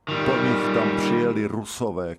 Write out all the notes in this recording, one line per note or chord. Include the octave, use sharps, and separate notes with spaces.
D#3 G3